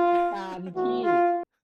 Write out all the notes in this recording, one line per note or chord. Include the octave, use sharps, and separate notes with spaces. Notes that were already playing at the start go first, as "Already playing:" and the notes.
Already playing: F4
A1 A2 E3 F#4
F4